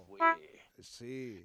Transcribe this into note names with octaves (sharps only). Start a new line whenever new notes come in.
E4